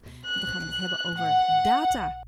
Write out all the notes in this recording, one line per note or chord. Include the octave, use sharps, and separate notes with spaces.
F#6
F#5